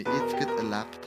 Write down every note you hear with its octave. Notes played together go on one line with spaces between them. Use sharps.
E2 B2 B4
A#4
G4
A#4